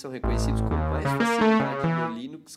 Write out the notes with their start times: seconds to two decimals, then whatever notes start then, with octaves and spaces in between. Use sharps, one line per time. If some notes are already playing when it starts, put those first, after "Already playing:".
0.24 A1
0.71 D#2
1.05 C#3
1.20 A#3
1.41 A3
1.60 C#3
1.84 E3